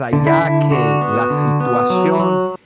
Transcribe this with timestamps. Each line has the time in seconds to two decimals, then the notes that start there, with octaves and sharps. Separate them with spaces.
0.13 D3
0.27 E4
0.41 D3
0.71 D3 F#4
1.01 B3
1.30 D3
1.60 B3
1.90 F#3
2.20 F#3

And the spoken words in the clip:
allá que la situación